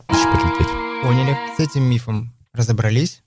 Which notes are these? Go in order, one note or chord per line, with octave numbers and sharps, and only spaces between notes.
E3 A#3 G#5 B5 C6 F6